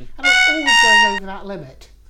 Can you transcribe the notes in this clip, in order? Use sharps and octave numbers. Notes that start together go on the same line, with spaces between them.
F#5
A#5